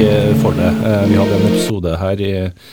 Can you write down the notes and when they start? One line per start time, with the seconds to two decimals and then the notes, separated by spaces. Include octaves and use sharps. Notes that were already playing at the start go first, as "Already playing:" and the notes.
Already playing: D#2 C#3 A3
0.97 F3 A3 D#4 A#4